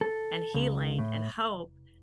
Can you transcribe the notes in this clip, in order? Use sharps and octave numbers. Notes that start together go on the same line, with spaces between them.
A4
C#2
A2